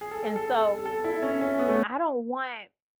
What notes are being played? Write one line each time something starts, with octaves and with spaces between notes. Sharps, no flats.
G#4
A4
A4
A4
A4
E4
C#4
C#4
B3
A3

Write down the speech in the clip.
And so I don't want